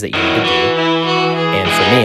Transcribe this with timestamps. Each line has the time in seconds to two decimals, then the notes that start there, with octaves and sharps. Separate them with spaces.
0.14 D#3 F#3 E4
0.44 E3 F#4
0.76 E4
1.05 F#4
1.36 G#4
1.66 E3 G#3 G#4
1.81 B3 D#4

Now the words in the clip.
that you need to do. And for me,